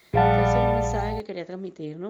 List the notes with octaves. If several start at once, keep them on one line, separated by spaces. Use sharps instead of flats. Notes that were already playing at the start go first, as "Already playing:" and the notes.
A#1 G3 G#4 F5 F#5 A5